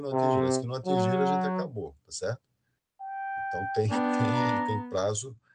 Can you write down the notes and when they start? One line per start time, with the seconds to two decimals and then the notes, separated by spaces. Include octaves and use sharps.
0.11 C3
0.85 F#3
3.01 G5
3.91 B3 D4 G5
4.32 A#5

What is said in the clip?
não atingiram. As que não atingiram, a gente acabou, tá certo? Então, tem, tem, tem prazo,